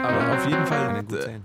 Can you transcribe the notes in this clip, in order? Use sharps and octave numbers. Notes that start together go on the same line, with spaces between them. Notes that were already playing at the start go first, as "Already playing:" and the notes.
Already playing: C4
A#2 D#4
C#4
F#3 C4
F#3 C4
F#3 A#3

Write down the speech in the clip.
aber ja. auf jeden Fall, sein.